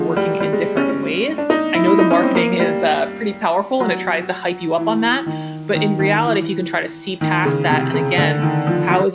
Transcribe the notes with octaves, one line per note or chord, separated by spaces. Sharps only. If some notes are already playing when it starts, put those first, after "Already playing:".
Already playing: F3 F#3 G#3 A3
G3
G3
G#3
C#4
C#4
D4
D#4
E4
E4
D#4
C#4
C4
A#3
G3
F#3
E3
D#3
D#3
D#3
E3
D#3
C#3
C3
C#3
D3
D#3
F3
F#3